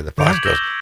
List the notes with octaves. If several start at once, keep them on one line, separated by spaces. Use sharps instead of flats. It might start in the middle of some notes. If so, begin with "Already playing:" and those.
C#6 D6 G6 C#7 D7 F7
G6 G#6 B6 E7 F#7
E6 G6 A#6 E7 F7 G7
F#7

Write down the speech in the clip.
The fox Yeah. goes,